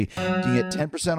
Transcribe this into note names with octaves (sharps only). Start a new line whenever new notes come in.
F#3